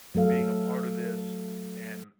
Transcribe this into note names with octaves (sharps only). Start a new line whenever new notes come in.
F#3 A3 A4 F5